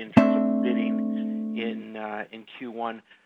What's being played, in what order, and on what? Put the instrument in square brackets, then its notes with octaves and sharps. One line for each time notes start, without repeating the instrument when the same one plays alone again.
[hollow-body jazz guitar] A3 C4 D4 E5